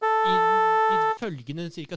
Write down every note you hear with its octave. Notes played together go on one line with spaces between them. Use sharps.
A4